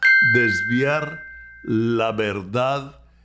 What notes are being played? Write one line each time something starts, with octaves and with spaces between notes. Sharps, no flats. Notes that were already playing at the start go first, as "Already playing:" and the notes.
G6 C7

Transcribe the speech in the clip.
desviar la verdad